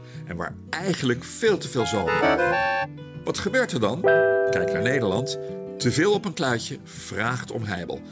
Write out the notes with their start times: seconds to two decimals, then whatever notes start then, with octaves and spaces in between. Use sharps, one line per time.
1.78 F5 G#5
2.07 G#4 A4 B4 A5 A#5
2.21 C#4 D#4 E4 A4 D5 F#5
2.37 F4 B4 C5
2.51 C#5 G5 A5
4.04 G4 B4 E5 G6